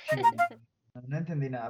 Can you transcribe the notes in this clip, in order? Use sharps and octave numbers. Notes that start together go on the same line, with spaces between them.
D#5
A#5
F5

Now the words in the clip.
no, entendí nada.